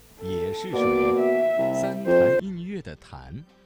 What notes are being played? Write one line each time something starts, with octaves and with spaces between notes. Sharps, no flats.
A4
B2 A#3 D5
E5
C2
F2 C5